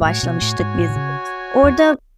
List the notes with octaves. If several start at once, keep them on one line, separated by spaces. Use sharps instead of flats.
G#2
A2 F#4 C#5 G#5
B2
A2
G#2
A2
D3
C#3
E2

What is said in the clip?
başlamıştık biz. Orada